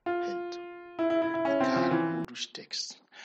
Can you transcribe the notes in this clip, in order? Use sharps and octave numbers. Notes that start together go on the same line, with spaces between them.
F4
E4
E4
E4
E4
C#4
C4
F3
E3